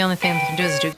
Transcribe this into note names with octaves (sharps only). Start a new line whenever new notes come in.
B4 G5
C#5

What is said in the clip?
only thing they can do is do